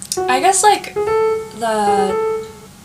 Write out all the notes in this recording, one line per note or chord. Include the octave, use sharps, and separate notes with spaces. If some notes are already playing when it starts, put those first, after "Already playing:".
F#4
G#4
A4
G#4
G#4
A4